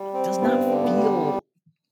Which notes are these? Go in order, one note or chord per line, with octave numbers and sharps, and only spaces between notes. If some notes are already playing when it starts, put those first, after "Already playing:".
Already playing: G3
C4
G2 B3
D3
B3
G3